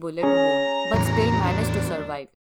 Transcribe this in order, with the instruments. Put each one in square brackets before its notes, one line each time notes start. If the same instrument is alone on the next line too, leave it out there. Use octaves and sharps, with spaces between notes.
[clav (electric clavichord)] C#4 G#4 [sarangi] A#5
[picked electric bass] E2 A2 F#3
[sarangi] D4